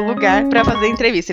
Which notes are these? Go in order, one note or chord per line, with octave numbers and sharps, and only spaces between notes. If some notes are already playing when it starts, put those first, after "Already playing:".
Already playing: G#3
C#4 D#6
G#3 C#6
D#6
C#6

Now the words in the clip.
lugar para fazer entrevista.